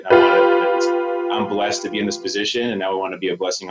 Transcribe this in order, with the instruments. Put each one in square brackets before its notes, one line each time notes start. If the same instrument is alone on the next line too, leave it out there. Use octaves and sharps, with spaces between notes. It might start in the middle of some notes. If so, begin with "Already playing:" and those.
[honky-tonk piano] F4 G4 B4